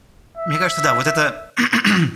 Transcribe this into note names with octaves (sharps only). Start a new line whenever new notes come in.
E5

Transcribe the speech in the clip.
мне кажется, да, вот это